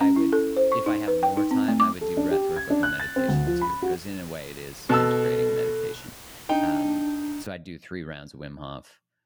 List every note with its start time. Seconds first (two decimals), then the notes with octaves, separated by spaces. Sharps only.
0.01 C#4
0.16 E4
0.32 A4
0.56 C5
0.72 C#6
0.86 D#4
1.08 B4
1.23 G5
1.37 D#4
1.51 C4
1.68 A3
1.80 D6
2.01 A4
2.17 D4
2.31 G4
2.56 G#6
2.70 D4
2.83 F#6
3.00 A6
3.16 C4
3.28 D2
3.47 F3
3.61 B5
3.82 F#4
4.89 B2 A4 A5 E6
6.49 D4 D#4 G5